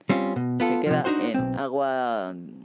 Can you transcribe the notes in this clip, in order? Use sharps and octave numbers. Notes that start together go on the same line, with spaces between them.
G3 C4 C#4 F4
B2
B3 F4 A4
C3 F3
D4 D#4 F#4 C5
B1 C4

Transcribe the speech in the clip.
se queda en agua...